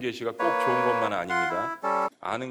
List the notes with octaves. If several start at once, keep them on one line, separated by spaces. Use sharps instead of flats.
A#3 B4 C#5
F4 F#5 C6
E4
G3 C#4 A4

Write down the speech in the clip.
계시가 꼭 좋은 것만 아닙니다. 아는